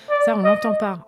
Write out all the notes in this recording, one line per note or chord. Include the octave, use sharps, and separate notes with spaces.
D5
D#5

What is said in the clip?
Ça, on l'entend pas.